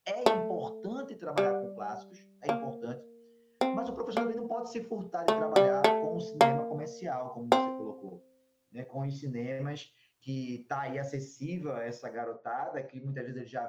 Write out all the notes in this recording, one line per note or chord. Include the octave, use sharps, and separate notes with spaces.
A3
G3
A#3
C4
A#3
A3
G3
A3
A#3
C4